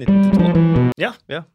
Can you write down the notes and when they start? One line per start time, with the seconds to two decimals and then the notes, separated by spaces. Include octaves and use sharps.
0.08 G3
0.33 G3
0.39 F3
0.55 E3
0.76 B2